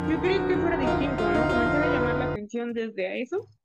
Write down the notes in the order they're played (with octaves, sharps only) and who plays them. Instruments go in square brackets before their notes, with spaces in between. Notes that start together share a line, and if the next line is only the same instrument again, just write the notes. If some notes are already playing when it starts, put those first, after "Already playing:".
Already playing: [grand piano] F2 D3 F3 A#4
F1
F3 F#4
D3
F2
F1
D#4
D2 F4
F3
D3 F4
D2 D#4
D2 F4
F3
D3 B4
D2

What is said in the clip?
Yo quería que fuera distinto, ¿no? Comenzar a llamar la atención desde eso.